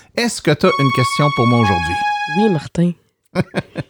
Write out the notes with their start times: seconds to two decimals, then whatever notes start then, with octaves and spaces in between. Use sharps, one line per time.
0.66 C#6
1.63 G#5